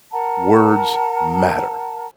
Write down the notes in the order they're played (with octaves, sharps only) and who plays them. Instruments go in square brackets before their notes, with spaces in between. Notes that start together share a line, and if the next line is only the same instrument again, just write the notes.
[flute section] A#4 F#5 A5 A#5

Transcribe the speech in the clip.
words matter.